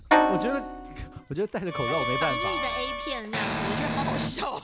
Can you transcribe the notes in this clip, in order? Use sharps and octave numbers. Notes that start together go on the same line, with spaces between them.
C4 D4 D#4 F#4
D5 C#6
D#2 A2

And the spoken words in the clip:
我觉得。我觉得戴着口罩我没办法。防疫的 A 片这样子，我觉得好好笑。